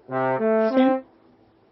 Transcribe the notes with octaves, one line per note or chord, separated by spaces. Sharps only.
C3
A3
C4